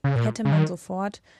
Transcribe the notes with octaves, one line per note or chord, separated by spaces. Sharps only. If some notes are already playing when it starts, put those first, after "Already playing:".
C#3
A#2
C#3
D#3